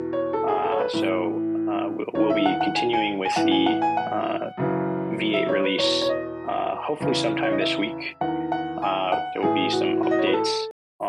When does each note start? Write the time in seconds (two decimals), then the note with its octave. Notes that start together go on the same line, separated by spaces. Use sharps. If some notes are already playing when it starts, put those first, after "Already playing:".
Already playing: E2 B2
0.13 C#5
0.33 A4
0.48 G#4
0.63 A4
0.72 C#5
0.78 B4
0.93 A2 E3 B4
2.15 E2 D#3 C#5
2.30 E5
2.46 F#5
2.61 F#5
2.75 G#5
2.93 G#5
3.25 G#5
3.36 A2 E3 F#5
3.51 G#5
3.66 F#5
3.82 G#5
3.97 F#5
4.57 F#2 C#3 E3
5.33 E5
5.49 C#5
5.64 B4
5.78 E2 B2 C#5
6.01 C#5
6.09 D#5
7.00 E2 C#3 E3
7.43 C#5
7.52 D#5
7.61 E5
8.21 E2 D#3 F#5
8.52 F#5
8.82 G#5
9.12 F#5
9.43 A2 E3 G#4
9.73 F#4
10.03 F#4
10.11 D#5
10.19 C#5
10.26 B4
10.33 A4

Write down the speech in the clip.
Uh, so uh, we'll, we'll, be continuing with the uh, V8 release, hopefully sometime this week. there will be some updates